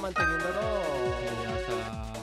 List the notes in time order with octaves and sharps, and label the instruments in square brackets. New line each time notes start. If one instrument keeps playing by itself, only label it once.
[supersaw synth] F#4 C#5 [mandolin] D#5 F#6 G6